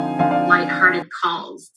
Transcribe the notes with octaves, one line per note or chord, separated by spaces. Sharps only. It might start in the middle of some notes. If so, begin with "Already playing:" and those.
Already playing: D3 F3 C4 D#4 F5 G#5
D3 F3 C4 D#4 F5 G#5
D5 F5